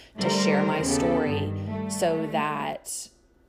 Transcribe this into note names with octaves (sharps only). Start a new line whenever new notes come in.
D3 G3 A3 A#4 C5
D#2 C#3 B3 G4 A4
G2 D#3
G3 A3